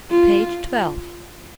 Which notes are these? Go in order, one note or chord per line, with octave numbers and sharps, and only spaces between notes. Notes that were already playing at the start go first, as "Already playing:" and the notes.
F4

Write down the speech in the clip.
Page 12.